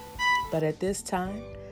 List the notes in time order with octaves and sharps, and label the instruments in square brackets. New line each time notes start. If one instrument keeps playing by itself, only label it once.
[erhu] B5